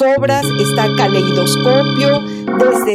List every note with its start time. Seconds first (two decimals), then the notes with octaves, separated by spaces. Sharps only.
0.17 A#2
0.42 G#2 C#3 D6 G6
2.48 A#3 C4 F#4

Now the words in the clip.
obras está Caleidoscopio, Desde